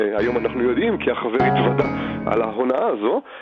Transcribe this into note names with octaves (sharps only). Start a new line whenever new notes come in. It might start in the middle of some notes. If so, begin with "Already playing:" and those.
D2 B2
C2 C#3 E5 F#5
F1 E2 C#3 C#4 D#4 C#7